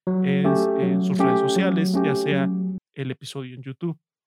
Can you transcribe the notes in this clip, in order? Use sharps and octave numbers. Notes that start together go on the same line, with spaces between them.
F#3
A3 C#4 G4
F#3
A3 C#4 G4
F#3
A3 C#4 G4
F#3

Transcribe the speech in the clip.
en, sus redes sociales, ya sea el episodio en YouTube